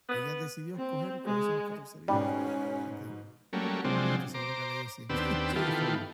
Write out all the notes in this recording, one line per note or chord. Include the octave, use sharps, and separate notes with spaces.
B3
C4
G#3
G#2 B2 G3 C#4
F#3 G3 A3 A#3 C#4
C3 F3 F#3 G#3 C4 D4
C5 A#5 D6
D#2 B3 C4 D4 G4 E6
D#3 E3 B3 F4 G4 A4